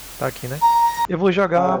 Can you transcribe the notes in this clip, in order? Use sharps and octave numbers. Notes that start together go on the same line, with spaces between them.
A#5